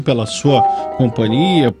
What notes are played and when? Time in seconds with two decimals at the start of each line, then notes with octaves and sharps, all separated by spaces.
0.23 E5
0.47 G3
0.65 F#4
0.78 D#4
0.92 B5
1.12 A#4
1.29 C4
1.54 D#5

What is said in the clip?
pela sua companhia,